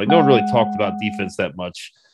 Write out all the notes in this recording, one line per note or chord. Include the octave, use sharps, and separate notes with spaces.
G#3 F#5